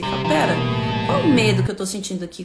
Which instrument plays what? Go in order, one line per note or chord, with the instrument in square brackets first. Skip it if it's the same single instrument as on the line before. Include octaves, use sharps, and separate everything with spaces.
[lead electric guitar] C3 [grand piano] G3
[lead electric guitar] C3 [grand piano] E3
[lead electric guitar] B2 [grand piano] A#3
[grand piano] A2
G3
E3
F#3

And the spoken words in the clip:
e falar, pera, qual o medo que eu estou sentindo aqui?